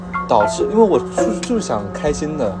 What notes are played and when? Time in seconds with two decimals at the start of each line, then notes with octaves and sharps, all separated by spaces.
0.14 C#6 F6 C7
0.40 E5 A5 F6
0.60 G#4
0.94 F#4
1.18 E4 F4 C5 C#5 F5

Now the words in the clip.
导致，因为我就是就是想开心的。